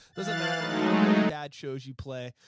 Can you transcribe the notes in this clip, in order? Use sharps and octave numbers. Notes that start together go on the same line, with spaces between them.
E3 F5 F#6 A6
F#3 G#3 A3 D#4